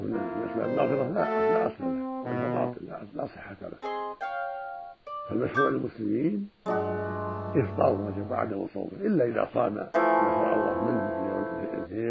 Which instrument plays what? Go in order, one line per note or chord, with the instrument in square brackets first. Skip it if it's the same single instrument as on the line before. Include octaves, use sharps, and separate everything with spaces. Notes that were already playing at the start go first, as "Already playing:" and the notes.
[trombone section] F2 A#3 E4 F4
A2 D#3 G3 C5
A3 F#4 A4
C4
B2
[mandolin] C4 G#4 D#5 C6
C#5 F5 G5
D5
C#6 D6 E6 G6
[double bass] G2 A3 [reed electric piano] F#3 F4 D#5 [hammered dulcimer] G#3 D4 F#4
[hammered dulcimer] E3 F3 A3 E4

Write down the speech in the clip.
من أسباب المغفرة لا أصل له بل هو باطل لا صحة له. فالمشروع للمسلمين إفطار رجب وعدم صومه إلا إذا صام ما شرع الله منه مثل يوم الاثنين